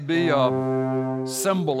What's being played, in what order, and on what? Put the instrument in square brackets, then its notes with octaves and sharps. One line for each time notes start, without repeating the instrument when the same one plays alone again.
[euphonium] C3 [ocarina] G4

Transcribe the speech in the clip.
be a symbol